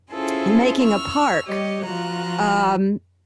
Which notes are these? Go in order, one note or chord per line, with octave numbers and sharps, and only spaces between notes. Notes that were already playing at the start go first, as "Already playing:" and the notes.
C#4 E4 F4 G#4 A4 C5
C#6 E6 F6
G3 G4 C#5 D#5
F3 F4 F#4 A#5 F#6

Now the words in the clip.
making a park. Um,